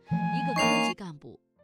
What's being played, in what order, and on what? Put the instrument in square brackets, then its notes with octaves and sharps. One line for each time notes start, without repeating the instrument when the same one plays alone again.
[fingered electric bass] E3 F3 A3 [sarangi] G#5
[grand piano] A#3 C#4 D#4 [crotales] C#6 C7 F7